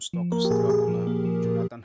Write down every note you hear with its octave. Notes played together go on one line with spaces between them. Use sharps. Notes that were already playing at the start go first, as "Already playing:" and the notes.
F3
A#3 A#4
G4
A#2 G#4
A#2 G#4
F3
A#3
F3
A#2